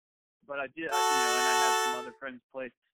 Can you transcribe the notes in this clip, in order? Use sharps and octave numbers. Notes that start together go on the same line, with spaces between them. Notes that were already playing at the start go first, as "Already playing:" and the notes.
F#4 A4 A5